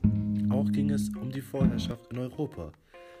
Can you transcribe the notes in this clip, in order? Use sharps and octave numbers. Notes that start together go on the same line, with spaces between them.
G#2
F2 A3